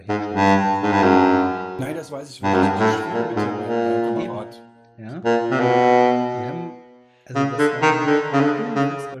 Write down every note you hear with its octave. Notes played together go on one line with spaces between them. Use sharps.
G#2
G2
G#2
G2
F#2
G2
F#2
G2
A2
A#2
G#2
A#2
A#2
C3
B2
C#3
D3
D#3
D3
C#3
D3
C#3